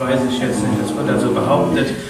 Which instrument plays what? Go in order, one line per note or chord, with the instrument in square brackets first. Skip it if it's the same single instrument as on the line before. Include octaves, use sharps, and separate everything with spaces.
[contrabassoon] B2 [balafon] B3
[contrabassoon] A#2 [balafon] B3
[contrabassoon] A2 [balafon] G#3
[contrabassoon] A2 [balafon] D#4
[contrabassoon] G#2 [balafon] D#4
[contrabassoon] A#2 [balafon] G#3
[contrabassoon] A#2
[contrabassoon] B2 [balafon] D#4
[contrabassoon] B2 [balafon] C4
[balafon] F3
F4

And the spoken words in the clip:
weiß ich jetzt nicht, das wird also behauptet.